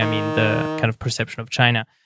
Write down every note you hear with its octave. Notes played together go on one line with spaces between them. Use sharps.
D#3